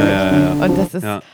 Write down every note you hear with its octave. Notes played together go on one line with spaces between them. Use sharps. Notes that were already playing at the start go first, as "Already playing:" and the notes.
Already playing: D4
D3
F3